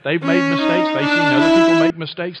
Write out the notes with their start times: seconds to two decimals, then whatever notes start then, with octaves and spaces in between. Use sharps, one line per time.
0.23 C#4
0.61 D#4
1.00 D4
1.39 E4